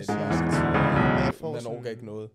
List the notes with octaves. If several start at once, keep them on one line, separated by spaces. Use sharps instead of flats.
G#2 G#3
E2 E3
D2 D3
C#2 C#3
B1 B2